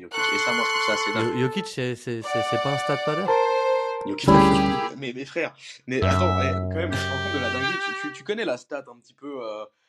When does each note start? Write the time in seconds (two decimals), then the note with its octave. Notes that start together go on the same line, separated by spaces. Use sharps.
0.14 A4 C6 C#6 F#6
2.25 D5 F#5
3.28 A#4 C5 A5
4.27 D2 G3 C#4 E4 G4 G#4
6.02 F#2 E5
6.92 G4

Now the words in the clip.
Jokic. Et ça, moi, je trouve ça assez dingue. Jokic, c'est- pas un stat padder Jokic, mais mes frères, mais attends, eh, quand même, on se rend compte de la dinguerie. Tu, tu, tu connais la stat un petit peu, euh,